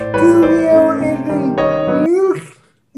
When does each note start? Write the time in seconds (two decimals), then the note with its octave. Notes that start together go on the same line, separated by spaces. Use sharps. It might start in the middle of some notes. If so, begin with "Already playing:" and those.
Already playing: A2 C5 D5
0.14 E3 G3 B4 C#5
0.42 E3 C5 D5
0.71 A3 C#4
1.00 C3
1.29 D#3 G3
1.58 D#3 C#5 D#5
1.87 F#3 B3